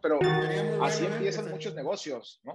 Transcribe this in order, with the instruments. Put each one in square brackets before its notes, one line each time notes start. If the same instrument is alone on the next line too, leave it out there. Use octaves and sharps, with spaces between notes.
[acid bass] D#3 [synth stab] F#4 A6